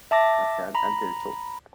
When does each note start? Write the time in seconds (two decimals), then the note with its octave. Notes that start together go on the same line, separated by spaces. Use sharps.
0.11 E5 A5 D6 A#6
0.75 A#5 B5